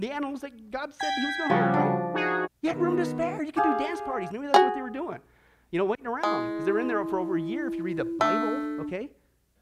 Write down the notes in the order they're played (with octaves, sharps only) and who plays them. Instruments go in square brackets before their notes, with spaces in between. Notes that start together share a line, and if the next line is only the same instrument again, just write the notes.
[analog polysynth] G5 G#6 B6
[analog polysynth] C#3 G3 F#4 [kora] F3 C#4
[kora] D4
[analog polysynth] D#4 F#4 G#4
[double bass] D#3 B3
[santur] G4 G#4 F5 G#5
[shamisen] F#4 G#4
[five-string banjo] G#3 [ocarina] E4
[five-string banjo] A3 [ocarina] D4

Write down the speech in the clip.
the animals that God said He was going to hold, right? You had room to spare. You could do dance parties. Maybe that's what they were doing, you know, waiting around because they were in there for over a year if you read the Bible, okay?